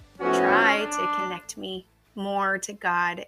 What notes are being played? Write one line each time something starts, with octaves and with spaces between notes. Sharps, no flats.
A2 F3 B3 C#4 F#4
D4